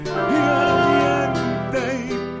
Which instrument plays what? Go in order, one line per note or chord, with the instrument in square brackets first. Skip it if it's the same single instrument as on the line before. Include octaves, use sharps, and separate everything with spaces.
[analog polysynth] G3 E4 G4 [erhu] F4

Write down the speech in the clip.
y ardiente y